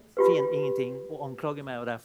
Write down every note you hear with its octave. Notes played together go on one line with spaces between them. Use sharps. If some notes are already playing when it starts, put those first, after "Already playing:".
F4 G4 B4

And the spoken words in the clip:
fienden ingenting å anklage meg og deg